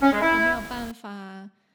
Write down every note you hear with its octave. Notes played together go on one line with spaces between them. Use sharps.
C#4
G#3
E4